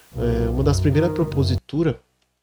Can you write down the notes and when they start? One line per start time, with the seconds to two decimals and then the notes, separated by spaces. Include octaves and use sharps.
0.13 B1
0.53 F#2
0.94 D#3
1.28 F#1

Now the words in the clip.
é, uma das primeiras proposituras